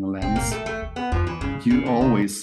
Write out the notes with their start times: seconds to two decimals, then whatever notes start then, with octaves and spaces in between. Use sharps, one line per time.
0.22 A#2 C4
0.33 A#2 A#3
0.42 A2
0.51 A3
0.61 F2
0.66 A3
0.72 F2
0.82 E2
0.96 B3
1.12 F2 F3
1.27 E3
1.40 G2 C#3
1.70 A#2 C#3
1.86 D3
2.00 C3 D#3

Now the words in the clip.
lens, you always